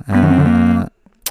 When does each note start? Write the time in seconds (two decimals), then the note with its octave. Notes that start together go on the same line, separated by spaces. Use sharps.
0.15 B3
0.23 D#3
0.30 C4
0.38 D3
0.46 A#3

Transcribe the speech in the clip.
Uh,